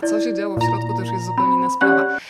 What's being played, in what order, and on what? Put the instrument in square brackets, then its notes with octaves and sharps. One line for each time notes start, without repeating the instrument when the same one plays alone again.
[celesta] E4 D5
[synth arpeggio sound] A#2 A#5
[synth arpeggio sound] C4 [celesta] B5
[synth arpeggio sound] C#4 F#5 [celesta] G4 D5 F#6